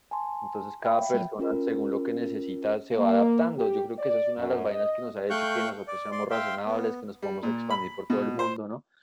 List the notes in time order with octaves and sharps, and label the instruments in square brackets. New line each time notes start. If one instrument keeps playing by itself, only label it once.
[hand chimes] G#5 A5 C6
E5 G5 B5
C#4 F4 A#4
[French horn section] A#3
G4
D5
F#2
D#5
[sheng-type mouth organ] A3 F5 G5 C#6 F#6 G6
D5
D5 C6
E5 F5 G5 C6
B3
[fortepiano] G3
A#2
B5
B2
C5